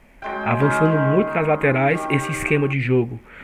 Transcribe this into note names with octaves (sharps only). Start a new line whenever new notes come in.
F#3 G#3 G5
C#4 D#4 G#4
D#3
D#3 G4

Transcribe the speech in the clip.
avançando muito nas laterais. Esse esquema de jogo